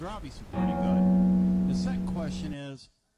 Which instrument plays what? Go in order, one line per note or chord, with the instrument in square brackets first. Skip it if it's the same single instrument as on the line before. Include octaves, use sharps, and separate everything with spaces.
[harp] E2 F#3 A#3